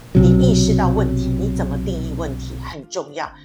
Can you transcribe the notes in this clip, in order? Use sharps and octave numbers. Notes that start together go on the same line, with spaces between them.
B1 C3 F#3